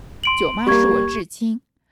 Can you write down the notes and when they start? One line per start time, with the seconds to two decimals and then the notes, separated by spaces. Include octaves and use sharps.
0.24 C6 D7 F#7
0.67 G3 A#3 G4 C#6 G#6